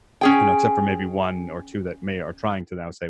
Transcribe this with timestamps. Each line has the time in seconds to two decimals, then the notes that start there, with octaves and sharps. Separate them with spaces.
0.21 C#4 G#4 G5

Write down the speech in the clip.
you know, except for maybe one or two that may are trying to now say